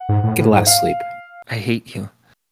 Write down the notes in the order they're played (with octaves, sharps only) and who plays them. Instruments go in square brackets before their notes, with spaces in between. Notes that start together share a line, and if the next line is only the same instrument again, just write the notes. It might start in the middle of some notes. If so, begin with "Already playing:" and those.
Already playing: [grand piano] F#5
[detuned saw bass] G#2
A2
A2
G#2
[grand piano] F5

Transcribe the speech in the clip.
get a lot of sleep. I hate you.